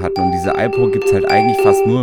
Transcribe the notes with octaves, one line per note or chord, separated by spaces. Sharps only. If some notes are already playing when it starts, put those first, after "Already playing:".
Already playing: G4
G5
G4
G4
G4
G5
G4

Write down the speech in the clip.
hatten. Und diese Alpro gibt es halt eigentlich fast nur